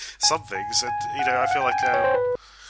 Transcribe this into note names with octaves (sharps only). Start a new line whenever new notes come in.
G#5
G#5
G#5
F#5
F5
F#5
G5
G#5
G5
C#5
C5
B4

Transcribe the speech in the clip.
some things. And you know, I feel like um,